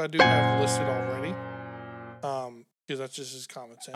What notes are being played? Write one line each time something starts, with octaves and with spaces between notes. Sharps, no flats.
F#2 A#2 C5 F#5 G#5